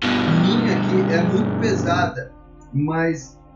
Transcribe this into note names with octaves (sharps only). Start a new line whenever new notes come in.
G2 B2